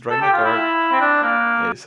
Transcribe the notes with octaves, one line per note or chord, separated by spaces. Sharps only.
A4
G4
F4
E4
C4
D4
A#3